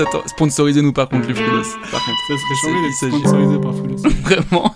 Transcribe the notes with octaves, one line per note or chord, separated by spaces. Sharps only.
C#5 A#5
A#2 G#3
A3
B5
D3 G3 C5